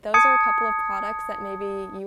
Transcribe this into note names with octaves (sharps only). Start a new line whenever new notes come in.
A5 D#6 G#6 C#7